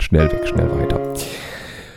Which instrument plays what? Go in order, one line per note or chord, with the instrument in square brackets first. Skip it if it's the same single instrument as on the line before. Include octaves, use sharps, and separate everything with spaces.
[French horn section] D3 E4 F4 [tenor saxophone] D#5
[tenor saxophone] C#3